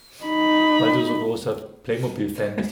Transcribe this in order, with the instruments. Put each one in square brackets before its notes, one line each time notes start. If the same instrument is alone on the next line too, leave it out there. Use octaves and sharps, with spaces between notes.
[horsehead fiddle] D#4 B5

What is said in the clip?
Weil du so großer Playmobil-Fan bist.